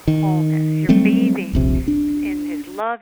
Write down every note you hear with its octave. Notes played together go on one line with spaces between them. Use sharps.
D#3
F#3 G3 A3 C4
D#1 A#1 C3
D4